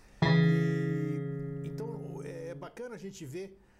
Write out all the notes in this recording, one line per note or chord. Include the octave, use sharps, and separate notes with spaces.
C#3 E3